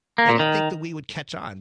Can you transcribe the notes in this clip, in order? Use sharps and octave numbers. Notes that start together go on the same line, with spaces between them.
A#3
A#2
D#3